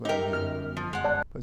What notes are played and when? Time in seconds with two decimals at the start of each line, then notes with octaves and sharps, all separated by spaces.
0.05 D#4 G4 A#4 E5 G5
0.32 G1 F#2 F6
0.77 F3
0.93 G#3 F#5
1.04 D5 A5 F#6